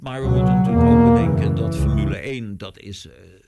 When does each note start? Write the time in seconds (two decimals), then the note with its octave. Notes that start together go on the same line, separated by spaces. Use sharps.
0.22 C#2 B2 F#3
0.74 E2 B2 A#3
1.25 F#2 C#3 E3
1.75 C#2 C#3